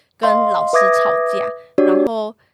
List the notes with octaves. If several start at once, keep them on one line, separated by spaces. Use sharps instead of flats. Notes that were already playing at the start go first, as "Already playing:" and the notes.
D#5 F5 C6
B4 E5 D6 D#6 G#6 A#6
D4 F#4 G4 C#5 D5